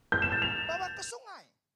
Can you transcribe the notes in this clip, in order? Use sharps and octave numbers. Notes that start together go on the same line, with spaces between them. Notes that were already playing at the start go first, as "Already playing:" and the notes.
G6
E7
A6
F7